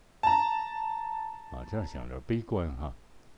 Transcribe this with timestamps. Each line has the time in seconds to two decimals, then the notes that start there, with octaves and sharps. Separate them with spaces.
0.23 A5 A#5